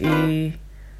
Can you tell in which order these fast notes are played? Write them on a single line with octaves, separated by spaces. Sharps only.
C4 F4 D4 B4